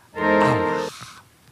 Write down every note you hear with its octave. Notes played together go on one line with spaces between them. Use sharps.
E2 G#3 D#4 A4 A#4 C5